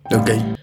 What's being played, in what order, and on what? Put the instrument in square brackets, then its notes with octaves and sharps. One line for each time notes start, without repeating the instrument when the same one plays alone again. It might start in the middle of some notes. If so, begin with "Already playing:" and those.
[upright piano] G5
A1 A2 G3 F5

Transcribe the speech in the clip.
Ok.